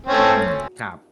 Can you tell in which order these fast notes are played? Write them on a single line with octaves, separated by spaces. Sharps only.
C4 C#4 A3